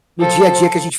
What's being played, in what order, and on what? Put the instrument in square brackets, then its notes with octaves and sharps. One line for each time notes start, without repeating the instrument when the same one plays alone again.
[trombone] F3 [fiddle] A4
[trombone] F3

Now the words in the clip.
no dia a dia que a gente